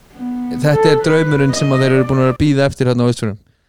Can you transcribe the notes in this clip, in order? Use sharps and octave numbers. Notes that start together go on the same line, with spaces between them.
B3
A4
B4
D#5
D5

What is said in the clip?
þetta er draumurinn sem að þeir eru búin að býða eftir hérna á Ísfjörnum